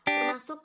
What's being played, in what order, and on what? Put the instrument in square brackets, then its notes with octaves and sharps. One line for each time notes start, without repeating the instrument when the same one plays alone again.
[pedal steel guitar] D4 G4